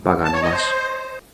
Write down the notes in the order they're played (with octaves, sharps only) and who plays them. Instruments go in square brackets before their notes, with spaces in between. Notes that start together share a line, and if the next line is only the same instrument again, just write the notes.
[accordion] A5
C#5
D#5
C5